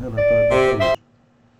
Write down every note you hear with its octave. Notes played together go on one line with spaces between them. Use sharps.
D5
C3
G3 G#3 C5 E5